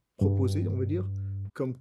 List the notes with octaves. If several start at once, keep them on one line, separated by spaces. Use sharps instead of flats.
G2